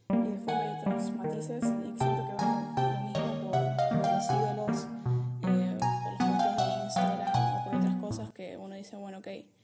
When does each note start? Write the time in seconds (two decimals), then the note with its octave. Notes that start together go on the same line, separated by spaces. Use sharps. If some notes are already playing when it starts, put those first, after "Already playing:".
0.10 G3 A#3
0.48 D#3 F#5 G#5
0.86 G3 A#3
1.24 D#3
1.62 G3 A#3
2.00 C3 G5 A5
2.39 D#3 G3 A#3 G#5 A#5
2.77 C3 G5 A5
3.15 D#3 G3 A#3 C#5 D#5
3.53 C3 E5 F#5
3.79 D#5 F5
3.91 D#3 G3 A#3
4.04 F5 G5
4.29 C3 F#5 G#5
4.68 D#3 G3 A#3
5.06 B2
5.44 F#3 B3
5.82 B2 G#5 A#5
6.20 F#3 B3 F#5 G#5
6.39 F5 G5
6.58 B2 E5 F#5
6.96 F#3 B3 F5 G5
7.27 G5
7.34 B2 F#5 G#5
7.73 F#3 B3
8.11 A2